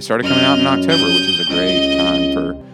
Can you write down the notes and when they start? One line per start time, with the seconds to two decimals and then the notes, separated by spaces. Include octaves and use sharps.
0.23 F#2 D#5 F6
0.89 D#6 G6
1.49 C#2 D#5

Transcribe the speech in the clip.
started coming out in October, which is a great time for